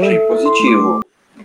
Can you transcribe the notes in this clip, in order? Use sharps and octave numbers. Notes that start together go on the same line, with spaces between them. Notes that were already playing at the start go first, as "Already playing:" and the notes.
A4 E5
E4
C6
A3
D6